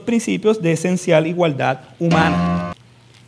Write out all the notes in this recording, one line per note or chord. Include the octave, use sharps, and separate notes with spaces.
F2